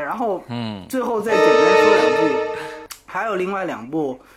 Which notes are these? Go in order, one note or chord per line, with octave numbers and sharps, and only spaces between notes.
D#4 A4 A#4 D5 D#5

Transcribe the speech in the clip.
然后，嗯最后再简单说两句，还有另外两部，